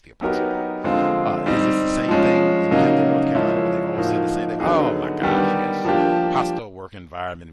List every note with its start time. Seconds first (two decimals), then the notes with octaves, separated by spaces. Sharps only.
0.21 F#3 B3 D#4 G4 A#4
0.84 D3 F3 G#3 C4 F4
1.46 G3 C4 D#4
2.08 F3 G#3 C#4
2.71 C#3 F#3 A#3 D#4
3.35 F3 G#3 C#4 E4
3.97 A2 F3 A#3 D#4 F#4
4.60 D3 F#3 B3 D#4 G#4
5.22 D#3 G3 B3 D4 G4
5.85 F3 A#3 D4 G4